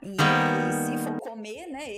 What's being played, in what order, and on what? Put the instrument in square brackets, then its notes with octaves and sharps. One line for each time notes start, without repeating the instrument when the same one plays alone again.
[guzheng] D#3 G3 A#3 B3